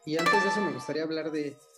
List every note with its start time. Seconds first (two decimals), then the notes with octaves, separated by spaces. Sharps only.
0.19 E5
0.26 D5
0.33 A5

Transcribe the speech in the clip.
Y antes de eso me gustaría hablar de